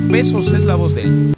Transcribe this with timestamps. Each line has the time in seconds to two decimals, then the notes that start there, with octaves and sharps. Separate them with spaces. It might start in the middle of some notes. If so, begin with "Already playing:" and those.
Already playing: A2 E3 A3 D4
0.10 F#4
0.38 F#4
0.46 F#2 D3 F#3 A3 G#4
1.04 D3 A3 D4